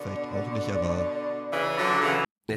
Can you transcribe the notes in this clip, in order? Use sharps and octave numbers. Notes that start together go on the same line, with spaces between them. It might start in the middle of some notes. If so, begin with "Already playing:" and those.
Already playing: B2 D3 D5
D5
C#3 E3
D3 F#3
C#3 E3